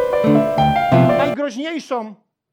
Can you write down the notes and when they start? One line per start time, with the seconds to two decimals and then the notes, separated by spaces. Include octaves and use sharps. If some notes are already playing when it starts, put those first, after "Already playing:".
Already playing: B4 C5 D5
0.13 D5
0.24 D3 A3
0.35 E5
0.58 D2 G5
0.76 F5
0.92 C3 F3 B3 F4 E5
1.09 D5